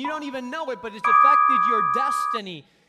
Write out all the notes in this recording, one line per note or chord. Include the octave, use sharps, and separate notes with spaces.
B5
B5 D6 D#6 G#6 D7